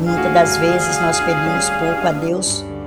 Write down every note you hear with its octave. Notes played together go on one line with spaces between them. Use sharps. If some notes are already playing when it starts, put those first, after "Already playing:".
G#4 F5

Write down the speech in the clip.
muitas das vezes nós pedimos pouco a Deus